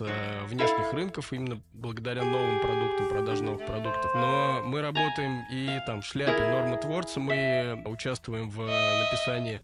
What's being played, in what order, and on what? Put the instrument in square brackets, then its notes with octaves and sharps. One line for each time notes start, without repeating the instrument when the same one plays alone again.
[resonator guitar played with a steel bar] F#3 F#4
E4 A4 E5 F5
[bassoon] G4 [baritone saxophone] G#4
[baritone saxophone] D3
A3
[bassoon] C5
[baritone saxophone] A#3
[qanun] G#5 A#5
F5
E4 G#4 A#4
E5
[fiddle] D#5 E5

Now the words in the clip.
э, внешних рынков именно благодаря новым продуктам, продаже новых продуктов. Но мы работаем и там в шляпе нормотворца, мы участвуем в написании